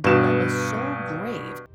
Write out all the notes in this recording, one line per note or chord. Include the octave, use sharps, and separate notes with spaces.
G2 B2 E7